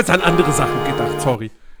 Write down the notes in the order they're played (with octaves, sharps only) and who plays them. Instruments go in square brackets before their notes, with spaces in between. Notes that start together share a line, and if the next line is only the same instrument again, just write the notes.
[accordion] D3 G#3 F4 [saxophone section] A#3 D#4 G#4 [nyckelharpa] G4